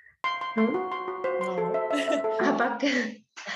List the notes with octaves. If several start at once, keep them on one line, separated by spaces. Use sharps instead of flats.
C6
C6
C6
F#4
C6
F#4
C5
C6
A4
E5
E5
E5
A4
F#4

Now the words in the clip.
No. No. A pak,